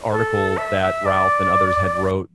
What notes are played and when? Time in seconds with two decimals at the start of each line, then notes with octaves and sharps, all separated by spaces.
0.11 A4
0.57 E5
0.82 E5
1.05 D5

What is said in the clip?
article that Ralph and others had wrote,